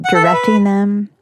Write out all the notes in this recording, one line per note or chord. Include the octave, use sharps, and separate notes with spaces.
F#5
A4
E5
B4